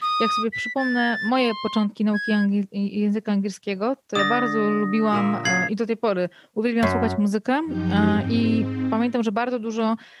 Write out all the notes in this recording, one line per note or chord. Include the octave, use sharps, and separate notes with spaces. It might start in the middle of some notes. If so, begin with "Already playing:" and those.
D#6
B6
A6
C6
G#6
D3 D5 D#6 A#6
A#2 A#3 E5
C#3 G#6 C7 F#7
F#2
F#2 F3 D#4 G4 G6
G#2 C4